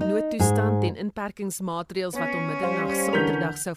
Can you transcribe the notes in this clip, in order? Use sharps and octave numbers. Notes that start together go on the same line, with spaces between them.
D#4
G#2 G#4
B3 C#4
G3 C5 F5
D3 E3 A#4 G6 B6 F7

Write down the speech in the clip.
noodtoestand en inperkingsmaatreëls wat om middernag Saterdag sou